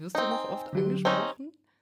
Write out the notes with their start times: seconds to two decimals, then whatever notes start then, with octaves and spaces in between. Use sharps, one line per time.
0.15 C4 D#4
0.31 G5 G#5
0.73 D3 F#3 G4
1.05 C4 C#4 D#4